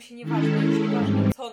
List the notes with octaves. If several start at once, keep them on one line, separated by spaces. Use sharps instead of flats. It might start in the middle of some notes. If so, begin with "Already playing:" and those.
D#3 G#3 C#4 E4 A4
G#2 E3 G3 C4